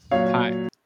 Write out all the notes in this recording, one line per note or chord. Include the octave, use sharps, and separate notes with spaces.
A#2 F#3 C#5 F5